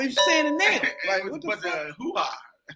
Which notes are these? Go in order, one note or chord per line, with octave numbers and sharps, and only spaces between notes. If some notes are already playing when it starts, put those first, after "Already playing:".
C#5 D5 B5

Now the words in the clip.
He was saying it now. Like what the but fuck? Uh, the hoo ha,